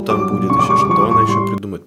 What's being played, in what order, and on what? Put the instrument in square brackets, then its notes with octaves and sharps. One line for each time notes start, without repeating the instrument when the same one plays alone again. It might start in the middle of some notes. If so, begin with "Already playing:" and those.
Already playing: [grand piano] G3
F#3 D6
A#2
C#3 C#6
D6
G3 C#6
D6
F3 C#6
D6
A2 C#6
G3 C6